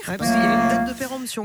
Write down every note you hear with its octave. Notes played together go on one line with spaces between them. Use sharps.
C#2 F#3 A3 A#3